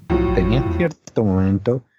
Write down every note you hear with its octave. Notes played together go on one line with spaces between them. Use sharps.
C2 A2 F3 F#3
A1
E2